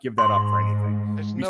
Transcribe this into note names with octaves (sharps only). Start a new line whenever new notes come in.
G#2 C6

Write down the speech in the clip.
give that up for anything. There's We no